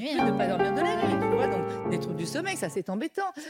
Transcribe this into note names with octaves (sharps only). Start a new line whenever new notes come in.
C#3 G3 A#3 C#4 G5
F5
G4
F4
A2 G3 C#4 G4
G4
A4
A#4
G4
C#3 F3 A3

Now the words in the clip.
Tu peux ne pas dormir de la nuit, tu vois. Donc, des troubles du sommeil, ça c'est embêtant.